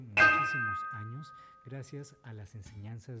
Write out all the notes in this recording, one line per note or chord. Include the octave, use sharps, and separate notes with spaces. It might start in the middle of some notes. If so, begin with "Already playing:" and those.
D#6 G6 C7 D#7 E7